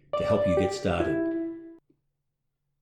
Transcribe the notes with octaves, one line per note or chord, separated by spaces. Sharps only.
D5
D5
G4
E4